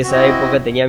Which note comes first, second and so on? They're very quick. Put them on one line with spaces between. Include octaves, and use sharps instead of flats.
F#4 C4 D#5 E4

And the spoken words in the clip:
esa época, tenía